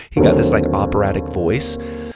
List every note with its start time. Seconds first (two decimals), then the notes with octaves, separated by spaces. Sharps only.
0.17 D#2 D3 F#3 C4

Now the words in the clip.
He got this like operatic voice.